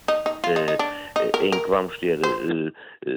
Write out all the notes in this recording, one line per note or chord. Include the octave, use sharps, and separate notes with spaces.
D#4
D#4
F4
D#4
D#4
D4
D#4
A#4
A#4
C5